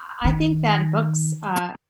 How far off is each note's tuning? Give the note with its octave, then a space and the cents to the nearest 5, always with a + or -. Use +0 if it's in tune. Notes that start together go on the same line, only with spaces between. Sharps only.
D#3 +10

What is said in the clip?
I think that books uh,